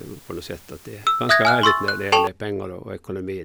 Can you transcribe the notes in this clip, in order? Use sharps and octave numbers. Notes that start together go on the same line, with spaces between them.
E6
E5 D#6 F#6 G#6 A#6
G#5 F6 F#6
C6 C#6 E6 A6
F#6
A4 G5 A5 C#6 E7 F7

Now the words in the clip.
på något sätt. Att det är ganska ärligt när det gäller pengar och ekonomi.